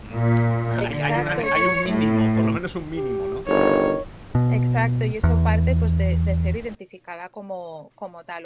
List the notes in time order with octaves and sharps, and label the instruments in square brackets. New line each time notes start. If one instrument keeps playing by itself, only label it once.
[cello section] A#2
D3
C#5
A2
[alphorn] G4
[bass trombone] G1 [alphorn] D#3 [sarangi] C#5
[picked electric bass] B2
E2